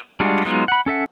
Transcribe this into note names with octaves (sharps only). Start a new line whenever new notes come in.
G3 G#3 D4 F4 F#4
F#3 G#3 B3 D#4 F4
F#5 B5
C#4 A4 E5 F#5